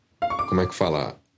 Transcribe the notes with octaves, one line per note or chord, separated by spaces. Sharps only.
F5
C#6
D6